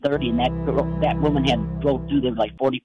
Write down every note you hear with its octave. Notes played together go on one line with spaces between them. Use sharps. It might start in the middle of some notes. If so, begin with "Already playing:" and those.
C2 E3